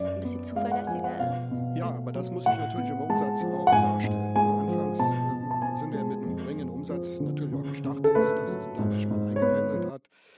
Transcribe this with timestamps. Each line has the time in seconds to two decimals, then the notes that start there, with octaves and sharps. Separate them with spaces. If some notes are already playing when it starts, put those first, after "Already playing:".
Already playing: F#2 D5
0.24 B3
0.56 G#3 F5
0.72 F#5
0.87 F3 G#5
1.04 F#5
1.19 B2 F5
1.51 B2
1.83 A3
2.15 F#3
2.46 A2 F#5
2.77 B3
3.09 G#3 A5
3.41 F3
3.67 F#5
3.72 G#2 G#5
4.04 G#2
4.36 G#3 G#5
4.68 F3
4.99 B2 A5
5.31 B2
5.51 A5
5.62 B3 G#5
5.93 G#3
6.26 F2
6.58 F2
6.89 F3
7.20 D3
7.52 C#3
7.84 C#3
8.04 A4
8.15 A3 B4
8.48 F#3
8.79 G#2
9.11 G#2
9.36 C#5
9.42 B3 B4
9.74 F3